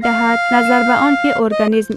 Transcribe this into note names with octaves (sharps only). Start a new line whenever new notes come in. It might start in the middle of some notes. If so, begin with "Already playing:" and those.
F5
D#5